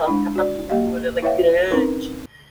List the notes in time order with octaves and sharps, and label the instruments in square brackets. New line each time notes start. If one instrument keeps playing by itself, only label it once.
[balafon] G#3 D4 E4 B5
F#4 D5
A#3 G4 D#5 F5
E4 B4 C#5 E5 F5 G5
C4 C#4 D#4 E4 A#4 B4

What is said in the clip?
ela tem capa dura, ela é grande,